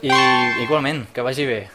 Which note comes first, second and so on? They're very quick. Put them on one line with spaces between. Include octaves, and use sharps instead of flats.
G5 C6 C#6 A5